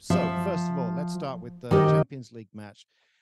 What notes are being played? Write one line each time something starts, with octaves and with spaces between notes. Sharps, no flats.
F3 E5
D#3 G4 D#5